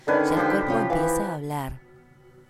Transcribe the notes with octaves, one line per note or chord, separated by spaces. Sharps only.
D3 D#3 C#4 B4 G#5
F3 D#4 G4 C5
C3 C#4 F4
E3 F5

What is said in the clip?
Ya el cuerpo empieza a hablar.